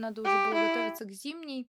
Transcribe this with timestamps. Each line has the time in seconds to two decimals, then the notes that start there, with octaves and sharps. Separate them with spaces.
0.24 G4
0.54 E4